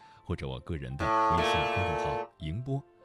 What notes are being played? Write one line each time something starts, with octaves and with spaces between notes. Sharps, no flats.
A2
A#2 A3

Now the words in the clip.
或者我个人的微信公众号“迎播”，